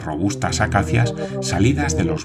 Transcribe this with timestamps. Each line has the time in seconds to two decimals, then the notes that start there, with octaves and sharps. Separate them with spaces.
0.25 C3
0.50 E2
0.77 D#3
1.04 G3
1.30 C3
1.56 E2
1.82 D#3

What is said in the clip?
robustas acacias salidas de los